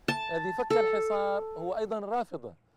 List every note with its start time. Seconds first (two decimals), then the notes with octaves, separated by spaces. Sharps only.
0.08 A5
0.70 A4